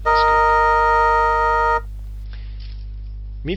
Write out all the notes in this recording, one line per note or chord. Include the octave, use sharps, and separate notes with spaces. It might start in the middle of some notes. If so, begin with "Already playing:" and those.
A#4 D#5